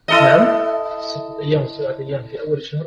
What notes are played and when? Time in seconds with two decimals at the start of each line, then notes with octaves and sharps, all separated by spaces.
0.08 E4 A4 D#5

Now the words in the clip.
نعم. ستة أيام وسبعة أيام في أول الشهر